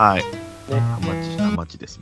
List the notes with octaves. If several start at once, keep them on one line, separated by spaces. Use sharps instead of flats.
A#4
E4
A#2
E3
G#3